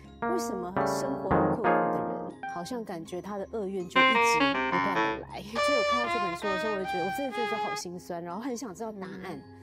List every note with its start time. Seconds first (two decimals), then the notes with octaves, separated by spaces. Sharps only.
0.22 A#3
0.77 C#3 G3 A3
1.31 F2 D#3 F#3 G#3
1.64 F3 A#3 D#4 F4 G#4 C#5
2.43 G5
3.96 C4
4.15 A#3
4.40 C#4
4.54 C3
4.72 F#2
4.95 A2
5.55 D5
6.07 F4
6.43 D#4
6.85 G5
7.32 G#4